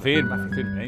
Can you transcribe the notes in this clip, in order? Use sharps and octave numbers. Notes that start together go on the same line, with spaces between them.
G2 G3 F#6
C#2 G2 G3 G#6